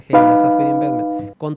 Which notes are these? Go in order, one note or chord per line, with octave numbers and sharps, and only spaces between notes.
D#4 B4 F5